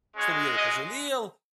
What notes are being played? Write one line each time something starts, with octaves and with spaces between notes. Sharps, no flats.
G#3 C#4 F#4 C#5
D#5